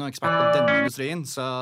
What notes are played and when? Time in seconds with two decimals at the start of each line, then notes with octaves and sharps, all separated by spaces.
0.24 E3 D5
0.68 C#4